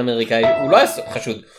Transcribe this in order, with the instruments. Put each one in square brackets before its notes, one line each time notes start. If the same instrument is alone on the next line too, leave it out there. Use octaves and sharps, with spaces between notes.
[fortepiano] E5